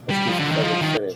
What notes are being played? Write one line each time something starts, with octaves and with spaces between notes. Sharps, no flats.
G3
F3
D3
D#3
F3
D#3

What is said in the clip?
Acho que isso que faz a diferença.